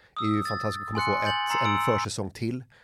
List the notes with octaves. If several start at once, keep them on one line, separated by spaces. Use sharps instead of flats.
D#6 E6
A6
G#5 C6 F#6 C#7
G#5 G6 A6 F#7
A#5 C6 E6 A6 C7 C#7
E6 D7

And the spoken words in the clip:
är ju fantastiska och kommer få ett, en försäsong till.